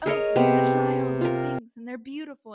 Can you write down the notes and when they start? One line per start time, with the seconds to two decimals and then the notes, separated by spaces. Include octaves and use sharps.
0.06 G#4 A#4 C#5 D#5
0.36 C3 B3
1.21 F4 A#4